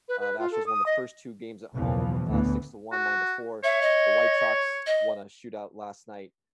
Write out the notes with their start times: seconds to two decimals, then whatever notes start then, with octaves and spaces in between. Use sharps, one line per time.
0.08 B4
0.20 B4
0.39 F4
0.51 A4
0.66 D#6
0.86 D#5
1.74 F#1 B1 E2 B2 E3 F3
2.29 A1 D2 A2 D3 E3 B3
2.92 F#4
3.64 C#5 E5
3.82 D#5
4.86 D#5